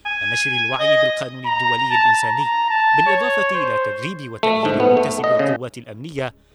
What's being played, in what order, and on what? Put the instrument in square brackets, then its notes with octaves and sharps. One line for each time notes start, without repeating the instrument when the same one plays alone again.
[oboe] G#5
[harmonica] D#5
[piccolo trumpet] A#5
A5
A#5
A5
C#5
C5
[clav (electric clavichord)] A3
G#2
B3
A3
D#5
C#3